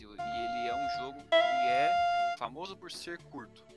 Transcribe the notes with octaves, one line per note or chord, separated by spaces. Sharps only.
F5
E5
F5